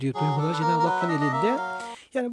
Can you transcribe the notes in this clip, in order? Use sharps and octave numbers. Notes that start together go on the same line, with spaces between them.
F#3 G#4
D4 A4
B4
A#3 A#4
A#4
F#3 B4
E5
D4 D#5
D#5
A#3 E5
F#3 F5
A#3